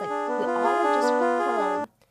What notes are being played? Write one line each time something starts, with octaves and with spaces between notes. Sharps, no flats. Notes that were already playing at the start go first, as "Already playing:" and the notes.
Already playing: G#4
D4
B3
F4
G#4
D4
B3
F4
G#4
D4